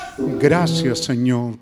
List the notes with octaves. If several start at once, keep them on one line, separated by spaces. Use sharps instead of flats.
C4 E4 G4
E3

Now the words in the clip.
Gracias, Señor,